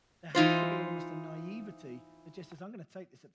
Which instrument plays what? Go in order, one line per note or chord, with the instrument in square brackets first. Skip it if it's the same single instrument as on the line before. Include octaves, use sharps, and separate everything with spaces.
[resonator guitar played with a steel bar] E3 D#4 F4 C5